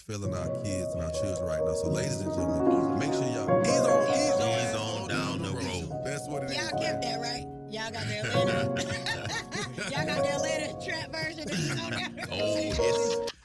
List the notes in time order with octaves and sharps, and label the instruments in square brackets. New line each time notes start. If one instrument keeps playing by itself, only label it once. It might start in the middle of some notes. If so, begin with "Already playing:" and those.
[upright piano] C2 A#2 F3 C#5
D#5
C#5
D#5
C#5
D#5
C#5
D#5
C#5
D#5
C#5
D#5
A#4 C#5
F#1 F#2 D#3 F#3 D#4
D#4
C#4
D#4
F#4
C#4 F4
D#4 F#4
C2 A#2 F#3 C#5 F5
C5 D#5
C#5 F5
D#5 F#5
C#5 F5
F1 F2 C#3 F3
D#5 F#5
C#5 F5
D#2 C#3 F3 D#5 F#5
C2 A#2 F#3 C#5 F5
F#1 F2 D#3 F#3 D#5 F#5
C#5 F5
C5 D#5
C#5 F5
A#1 A#2 F3
C5 D#5
A#4 C#5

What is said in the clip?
failing our kids and our children right now. So, ladies and gentlemen, make sure y'all ease on, ease, Ease your on down down the road. That's what it is, Y'all man. kept that right. Y'all got the Atlanta. Y'all got the Atlanta trap version. Of Ease on Down. Oh, it's.